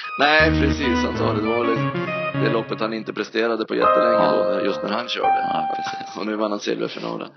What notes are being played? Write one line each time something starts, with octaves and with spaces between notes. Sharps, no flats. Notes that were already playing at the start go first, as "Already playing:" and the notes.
D#6
D#2
B3
A2
D5
C#4
C#3
F3
D#5
C#3
C5 D#5 D#6 E6
G5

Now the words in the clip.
Nej, precis. Han sa det. Det var väl det loppet han inte presterade på jättelänge Ja, då, just när han körde. Ja, precis. Och nu vann han silverfinalen.